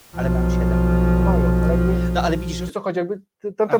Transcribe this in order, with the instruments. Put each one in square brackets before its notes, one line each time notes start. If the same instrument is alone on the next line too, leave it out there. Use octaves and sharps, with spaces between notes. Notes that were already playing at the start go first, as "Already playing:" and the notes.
[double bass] B1 F3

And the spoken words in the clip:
Ale mają 7. No mają, ale jakby. No ale widzisz, Wiesz co chodzi, jakby t- tamta Aha.